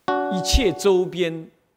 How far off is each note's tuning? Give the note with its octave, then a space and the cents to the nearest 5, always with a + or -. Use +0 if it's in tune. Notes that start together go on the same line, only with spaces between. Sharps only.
D4 -40 F#4 +0